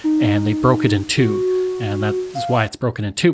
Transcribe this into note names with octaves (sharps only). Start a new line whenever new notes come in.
D#4
F#4
F5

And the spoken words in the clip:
and they broke it in two. And that's why it's broken in two.